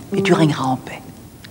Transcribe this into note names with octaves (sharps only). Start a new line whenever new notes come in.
G3